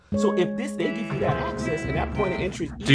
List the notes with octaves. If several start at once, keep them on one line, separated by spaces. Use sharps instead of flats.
G#3 C#5
E3
G#4 C5 E5
E4
C3 G5